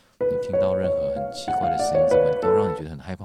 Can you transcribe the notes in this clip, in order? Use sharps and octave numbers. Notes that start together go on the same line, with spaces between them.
B4
C#5
C#5
F5
F#5
F5
D5
C#5
B4
A4